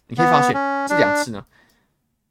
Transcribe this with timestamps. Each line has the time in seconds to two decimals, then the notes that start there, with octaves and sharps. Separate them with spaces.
0.18 B3
0.54 C#4
0.90 D4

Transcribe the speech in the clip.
你可以发现这两次呢，